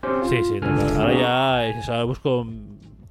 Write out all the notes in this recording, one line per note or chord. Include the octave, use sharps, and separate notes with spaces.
C4 C#4 G4 C5
F4
G#1 C#2 D3 A4 G#5 F6
A#3 C4 D4 F#4 G#4
A#5 C#6
G#5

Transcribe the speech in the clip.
Sí, sí, tal cual. Ahora ya es eso, ahora busco